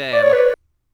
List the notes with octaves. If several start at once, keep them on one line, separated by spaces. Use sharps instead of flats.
D5
C#5
B4